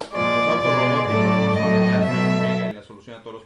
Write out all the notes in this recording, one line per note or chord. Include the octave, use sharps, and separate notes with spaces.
A#2 F3 G#3 D5
B2 G#3 D5
A2 F#3 A3 D5
A2 F#3 A3 D#5
B2 F#3 A3 E5